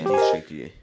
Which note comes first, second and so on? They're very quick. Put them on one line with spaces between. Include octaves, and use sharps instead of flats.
G4 C5 G#5 A#4 D#5